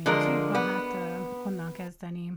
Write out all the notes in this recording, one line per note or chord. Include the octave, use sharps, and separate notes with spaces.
D3 F3 G#3 A#4
B3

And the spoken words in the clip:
én Csíkba, hát onnan kezdeném,